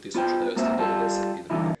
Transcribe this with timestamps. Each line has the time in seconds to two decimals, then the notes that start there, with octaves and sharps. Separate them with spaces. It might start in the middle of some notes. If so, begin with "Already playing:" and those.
0.15 B3 F4 C5 G5
0.56 G#2 A#3 C4 F#4 C5 E5
0.79 G3 F4 A4
1.50 G2 B2 D3 E3 D#4 E4